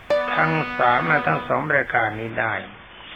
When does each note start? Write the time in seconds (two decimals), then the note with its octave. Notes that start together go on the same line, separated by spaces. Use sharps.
0.10 B3 D5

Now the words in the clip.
ทั้งสามทั้งสองรายการนี้ได้